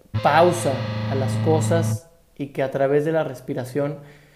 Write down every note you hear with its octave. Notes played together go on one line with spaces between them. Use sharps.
A2 C5